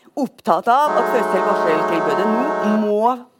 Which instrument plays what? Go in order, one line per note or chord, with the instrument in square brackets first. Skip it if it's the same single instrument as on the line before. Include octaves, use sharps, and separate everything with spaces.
[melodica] F#3 G#3 A3 D#4